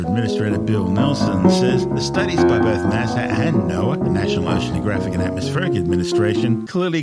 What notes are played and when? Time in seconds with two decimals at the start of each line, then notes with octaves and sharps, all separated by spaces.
0.04 B3
0.27 G#3
0.50 A1
0.74 A3
0.97 G#1
1.20 G#1
1.44 F#3
1.68 C#2
1.91 C#2
2.14 F2
2.38 F2
2.60 F2
2.84 A1
3.08 B3
3.31 A1
3.54 F#3
3.78 F#3
4.01 C#2
4.24 G#3
4.48 B1
4.72 B1
4.95 F#2
5.18 F#2
5.42 C#3
5.65 F4
5.88 F3
6.12 F4
6.35 A2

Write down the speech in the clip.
Administrator Bill Nelson says the studies by both NASA and NOAA, the National Oceanographic and Atmospheric Administration, clearly